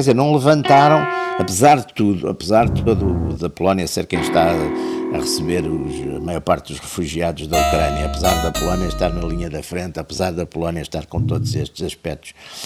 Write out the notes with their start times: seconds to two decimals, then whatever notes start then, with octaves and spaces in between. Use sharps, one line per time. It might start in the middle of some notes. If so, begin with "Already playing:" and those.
0.65 F4 F#4
2.58 F#1 C2
2.91 A1 E2
4.15 C4 E4 F#4
7.53 C#2 E4 D#5 F5
8.24 B4 D#5 F#5
8.55 G1 D#4 D#5
11.17 G#2 B2 D#3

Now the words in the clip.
dizer, não levantaram, apesar de tudo, apesar de todo da Polónia ser quem está a receber os, a maior parte dos refugiados da Ucrânia, apesar da Polónia estar na linha da frente, apesar da Polónia estar com todos estes aspectos,